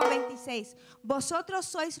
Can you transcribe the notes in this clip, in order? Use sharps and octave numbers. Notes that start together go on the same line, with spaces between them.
B3 A#4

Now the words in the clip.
a 26, vosotros sois